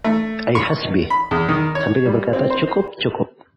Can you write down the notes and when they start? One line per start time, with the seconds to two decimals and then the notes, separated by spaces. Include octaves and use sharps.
0.04 A3
0.55 C#6
1.10 B5
1.31 E2
1.49 D#3
1.75 C#5
2.06 G3
2.33 C4
2.50 C5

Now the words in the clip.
ay hasbi. Sampai dia berkata cukup cukup.